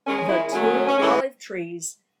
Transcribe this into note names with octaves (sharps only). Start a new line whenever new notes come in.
D#3 G#3 C#4
C#4
E4
D#3 F#3 A3 C#4
C#4
C#4
C#4
A2 E3 G#3 C#4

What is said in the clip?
the two olive trees